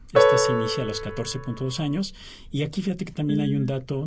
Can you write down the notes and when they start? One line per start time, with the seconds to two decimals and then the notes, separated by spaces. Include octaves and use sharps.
0.15 A4 B4 C#5
3.29 G#3